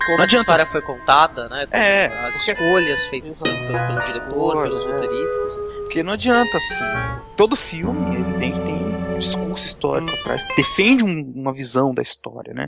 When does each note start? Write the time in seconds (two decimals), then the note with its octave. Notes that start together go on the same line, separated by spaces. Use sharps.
0.01 C6 G6 G#6 A#6 C7
2.09 G#4
2.56 B4 A5
3.45 B2 D#5
3.74 F4 B4 G#5
3.97 G#1 D5 A#5 F#6
4.54 G#4 B4
6.17 F2
6.30 G#4 C5 G#5 A#5
6.52 B6
6.70 F#3 G#4 G5 G#6
6.81 E5
6.95 C2 F2 A#2 C#4
7.41 F#6
7.83 F2 F#3 A4 D5
9.94 E3
10.08 D5
10.26 G#3
10.37 G5
10.50 C5
10.62 C#6
10.81 B3